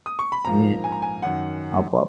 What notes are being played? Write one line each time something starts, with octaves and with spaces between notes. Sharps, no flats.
D#6
C#6
B5
A#1 G#2 F3 A#3 A#5
G#5
A#5
G#5
F#2 D#3 F#3 F#5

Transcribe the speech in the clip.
Ini apa